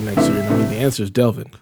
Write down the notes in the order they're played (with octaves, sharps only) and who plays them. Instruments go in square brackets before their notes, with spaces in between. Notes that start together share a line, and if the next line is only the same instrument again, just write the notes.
[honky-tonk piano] C3 E3 A3 D4 E5
C3 E3 A3 D4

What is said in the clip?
next year, and I mean the answer is Delvin.